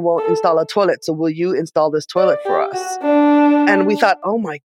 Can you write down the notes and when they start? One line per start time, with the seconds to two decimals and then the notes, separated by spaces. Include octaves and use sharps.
0.18 A4
2.17 D5
2.45 G4
2.73 F#4
3.02 D4